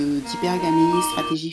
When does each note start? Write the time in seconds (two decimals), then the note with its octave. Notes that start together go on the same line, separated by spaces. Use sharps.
0.24 A#3
0.59 D#4
0.93 D6 G7
1.12 A#2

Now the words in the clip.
d'hypergamie, stratégie